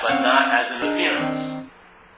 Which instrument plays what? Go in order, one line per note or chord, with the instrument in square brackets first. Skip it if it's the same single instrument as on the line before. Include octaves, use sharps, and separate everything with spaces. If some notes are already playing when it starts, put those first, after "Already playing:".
[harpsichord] C4 C#4 F#5 [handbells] F5
[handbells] D4 [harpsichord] D#4 G#4
[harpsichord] D#3 C4 D5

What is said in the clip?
but not as an appearance.